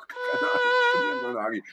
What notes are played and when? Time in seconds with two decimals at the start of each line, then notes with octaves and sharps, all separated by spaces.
0.16 B4